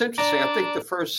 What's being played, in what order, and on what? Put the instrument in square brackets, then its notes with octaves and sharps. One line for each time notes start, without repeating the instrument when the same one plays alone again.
[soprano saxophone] D4 [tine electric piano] D5 A#5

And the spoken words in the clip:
interesting. I think the first